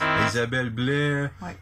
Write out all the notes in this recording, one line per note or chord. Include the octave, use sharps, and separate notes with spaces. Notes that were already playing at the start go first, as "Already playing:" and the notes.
Already playing: D#3 C4 E4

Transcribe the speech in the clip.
euh, Isabelle Blais, Ouais.